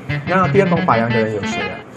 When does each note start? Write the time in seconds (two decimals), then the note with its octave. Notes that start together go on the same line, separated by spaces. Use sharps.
0.10 D3
0.27 F3
0.44 C#3
0.55 D3
0.66 F3
0.76 F#3
0.93 A3
1.10 A3
1.43 A3
1.52 F4
1.60 G#4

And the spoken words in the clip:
那第二宫白羊的人有谁啊？